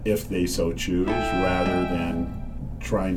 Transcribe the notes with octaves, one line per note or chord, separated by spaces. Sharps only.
E4 A4 E5 G5 G#5
G3 G#3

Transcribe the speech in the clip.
if they so choose, rather than trying